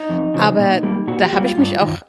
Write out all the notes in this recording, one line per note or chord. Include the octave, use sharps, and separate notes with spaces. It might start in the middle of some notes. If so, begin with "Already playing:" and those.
Already playing: D#4
F2
C#3 F3
A#2
G3 A#3
A#2 F#4
G4
G3 A#3 F#4
F4
G2
D#3